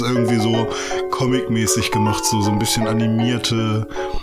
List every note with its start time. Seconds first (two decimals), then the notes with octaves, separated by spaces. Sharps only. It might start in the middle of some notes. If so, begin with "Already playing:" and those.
0.16 F#4 A4 C#5 D5
0.28 F#5
0.40 F#5
0.53 C#4 G#4 C#5 E5
0.91 F#4 C#5 F#5
1.29 F#4 A4 C#5
1.67 F#4 A4 C#5 D6
1.80 C#6
1.92 A5
2.06 E4 B4 B5
2.25 A5
2.43 E4 A4 C#5 G#5
2.57 G#5
2.68 G#5
2.81 E4 G#4 C#5 E5
3.01 D5
3.19 C#4 E4 G#4 C#5 F#5
3.58 D4 A4 C#5
3.95 F#4 A4 C#5 G#5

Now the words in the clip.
irgendwie so Comic-mäßig gemacht, so, so ein bisschen animierte